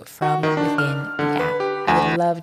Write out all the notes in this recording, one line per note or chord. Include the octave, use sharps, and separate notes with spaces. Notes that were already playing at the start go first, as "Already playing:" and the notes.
F#4
D#3
D4
F6
D3
B4
G4
D2